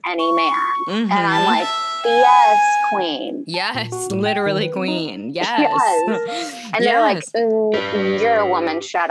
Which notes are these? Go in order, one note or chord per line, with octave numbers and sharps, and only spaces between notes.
C#6
A5
E5
G#5
A5
A#2
F#4
A2
G5
D#3
B4
C4
D#4
A5
A#4
F5
G4 B4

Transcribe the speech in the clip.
any man, and I'm Mhm. like, yes, queen. Yes, literally queen. Yes. Yes. And they're like, mm, "You're a woman. Shut